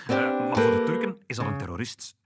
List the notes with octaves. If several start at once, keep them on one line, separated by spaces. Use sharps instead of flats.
B3 C4 D4 F4 G4
A#3 G4 A4 B4
C#3